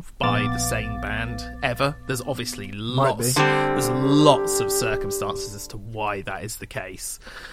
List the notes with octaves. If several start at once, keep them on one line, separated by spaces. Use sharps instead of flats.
A#1 B3 F5 D6 A6
D3 G3 C4 G4